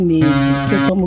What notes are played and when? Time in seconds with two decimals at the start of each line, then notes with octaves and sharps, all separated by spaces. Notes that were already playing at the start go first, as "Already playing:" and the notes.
0.21 C#3
0.68 C#3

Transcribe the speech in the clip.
meses que eu tomo